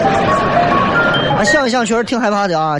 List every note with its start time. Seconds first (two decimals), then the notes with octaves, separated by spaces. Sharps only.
0.04 G5
0.28 C#6
0.56 F5
0.71 C#6
0.95 F6
1.14 G7
1.30 G#5
1.47 A#6